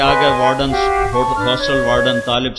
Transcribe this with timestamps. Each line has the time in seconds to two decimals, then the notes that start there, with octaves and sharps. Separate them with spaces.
0.04 B4 D#5 G#5 C6
0.69 F#4 G4 F5
1.13 A5 C#6
1.36 D4 B4 F6
1.57 C#5